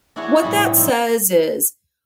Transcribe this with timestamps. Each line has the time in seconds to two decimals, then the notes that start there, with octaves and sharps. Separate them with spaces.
0.16 D4 E4 F#4 G#4 C#5
0.42 A2 C3 G3 G#4 B5
0.76 F3 C4 D#4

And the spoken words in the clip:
What that says is